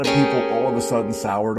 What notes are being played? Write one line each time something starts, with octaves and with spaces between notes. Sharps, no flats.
A3 C#4 G4 G#4 A#4